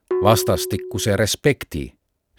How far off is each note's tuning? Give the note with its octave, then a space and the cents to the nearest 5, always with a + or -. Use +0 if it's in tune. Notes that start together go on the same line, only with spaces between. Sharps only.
F#4 -10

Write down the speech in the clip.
vastastikuse respekti,